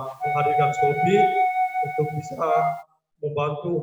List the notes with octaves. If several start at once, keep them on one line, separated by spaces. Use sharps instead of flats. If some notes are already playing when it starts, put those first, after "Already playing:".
F#5
F5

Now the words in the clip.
menghadirkan Shopee untuk bisa membantu